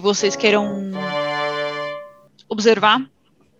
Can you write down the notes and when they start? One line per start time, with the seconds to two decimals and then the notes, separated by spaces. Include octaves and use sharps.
0.19 E2 C#3 C#4
0.96 D3 D5 C6